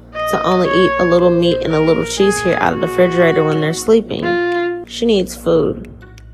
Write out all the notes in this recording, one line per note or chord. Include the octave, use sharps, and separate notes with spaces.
D#5
C#5
C5
A#4
G#4
F#4
F4